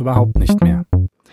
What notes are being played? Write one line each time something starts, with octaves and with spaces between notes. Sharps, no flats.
A2
A1
G#3
F3
F#2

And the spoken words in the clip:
überhaupt nicht mehr.